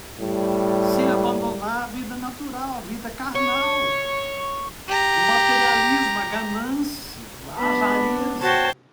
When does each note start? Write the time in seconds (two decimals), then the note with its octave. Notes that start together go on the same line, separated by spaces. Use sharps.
0.20 A2 G3
3.35 C#5 C#6
4.88 G4 A#5
7.58 B3 D4 B5
8.42 F#4 C5 C#5 G5 A5